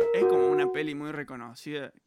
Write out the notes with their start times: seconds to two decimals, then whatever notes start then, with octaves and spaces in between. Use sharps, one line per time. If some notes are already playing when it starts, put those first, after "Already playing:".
Already playing: A#4
0.21 F#4